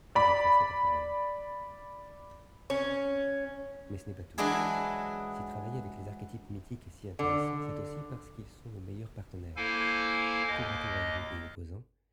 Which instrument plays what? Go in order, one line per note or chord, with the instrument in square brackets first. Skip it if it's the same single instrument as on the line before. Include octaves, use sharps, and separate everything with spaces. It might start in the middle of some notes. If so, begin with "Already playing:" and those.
[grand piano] D5 B5
[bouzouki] C#4
[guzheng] E3 F#3 G#3 D4 E4 G#4
[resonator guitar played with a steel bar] D3
[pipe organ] A#3 E4 A4 C5 F5 G#5
D#2 D#5 D6